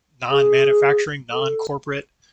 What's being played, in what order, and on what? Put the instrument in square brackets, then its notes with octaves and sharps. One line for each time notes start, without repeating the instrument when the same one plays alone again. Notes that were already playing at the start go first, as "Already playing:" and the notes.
[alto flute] G#4
A4